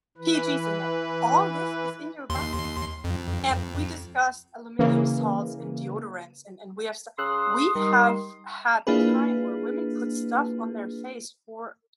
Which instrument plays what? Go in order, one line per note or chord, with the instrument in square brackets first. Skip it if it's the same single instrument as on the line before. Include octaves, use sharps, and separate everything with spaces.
[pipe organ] E3 B4
[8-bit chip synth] D#2 C6
F2
[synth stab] C#3 E3 A#3
[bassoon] C#3 [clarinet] C6 [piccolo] D#6 [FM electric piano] E6 F#6
[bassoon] D#3 [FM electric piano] G3
[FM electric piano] A#3 D4 E4 F4 G#4 B4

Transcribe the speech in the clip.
pgs in there all this is in your body Mhm. and we discussed aluminium salts and deodorants and, and we have stu- we have had a time where women put stuff on their face for